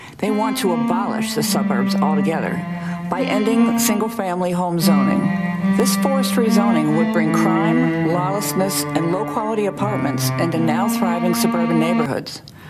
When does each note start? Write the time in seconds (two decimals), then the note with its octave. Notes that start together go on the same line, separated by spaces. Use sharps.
0.24 C4
0.66 A#3
1.07 A3
1.49 G3
2.32 F3
3.15 C4
3.56 A#3
4.80 G3
5.22 F3
5.63 G3
6.46 A#3
6.88 A3
7.29 E3
8.12 D3
9.78 C3
10.19 C3
10.60 A#3